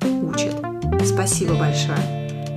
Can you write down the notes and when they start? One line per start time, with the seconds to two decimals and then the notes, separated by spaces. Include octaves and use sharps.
0.04 G3 C4
0.33 A#2 D4
0.63 A#2 F4
0.92 G3 G4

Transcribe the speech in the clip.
учит». Спасибо большое.